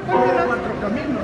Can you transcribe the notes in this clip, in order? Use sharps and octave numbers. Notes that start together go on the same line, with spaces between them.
B3 F#4 C5 A#5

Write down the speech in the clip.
Voy a cuatro caminos.